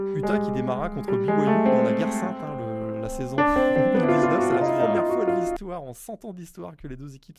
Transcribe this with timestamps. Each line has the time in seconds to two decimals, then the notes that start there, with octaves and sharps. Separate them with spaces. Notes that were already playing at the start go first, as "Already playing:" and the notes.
Already playing: G3
0.23 G#3
1.08 G3
1.28 G#3
1.47 A3
1.66 C4
3.38 D4
3.56 C4
3.76 C4
3.95 B3
4.03 E4
4.09 F4
4.23 F4
4.38 F#4
4.52 F4
4.61 D#4
4.66 E4
4.80 D#4
4.95 F4
5.09 F#4
5.28 F4